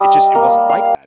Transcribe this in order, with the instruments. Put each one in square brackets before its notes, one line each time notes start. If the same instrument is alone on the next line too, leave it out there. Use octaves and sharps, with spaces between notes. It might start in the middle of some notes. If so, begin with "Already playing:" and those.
Already playing: [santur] G3 D#5
A#3
F5